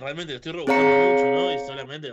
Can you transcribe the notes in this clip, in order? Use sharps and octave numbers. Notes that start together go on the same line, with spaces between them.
C4 G#4 C#5 F5 A#5 C#7